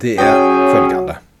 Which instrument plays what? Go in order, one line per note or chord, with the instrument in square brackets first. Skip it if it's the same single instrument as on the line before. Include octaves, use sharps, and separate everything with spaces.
[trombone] F#3 [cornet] C#4 [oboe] G#4 [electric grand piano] G5 D#6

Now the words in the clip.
det er følgende.